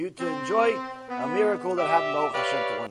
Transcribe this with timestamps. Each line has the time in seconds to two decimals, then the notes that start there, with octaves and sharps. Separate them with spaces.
0.19 C4
1.08 B3
1.77 G4 D5 E5
2.33 G4 B4 C#5 D5 F5